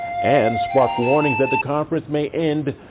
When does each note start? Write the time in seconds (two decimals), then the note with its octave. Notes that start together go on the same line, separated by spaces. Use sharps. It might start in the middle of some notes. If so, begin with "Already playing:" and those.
Already playing: F5
0.69 G5
0.85 A#5
1.01 A5